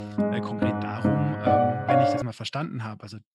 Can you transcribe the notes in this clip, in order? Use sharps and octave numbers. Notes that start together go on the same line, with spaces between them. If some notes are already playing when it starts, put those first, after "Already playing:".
Already playing: G#2
G#3
G#2
G#2
G#2 D5 F#5
D4 C#5 F5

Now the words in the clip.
äh, konkret darum, ähm, wenn ich das mal verstanden habe, also